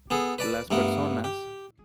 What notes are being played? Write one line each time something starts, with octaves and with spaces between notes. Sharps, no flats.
B3 G#4 A4
B4 D5 A5
G2 A3 B3 A#4
G4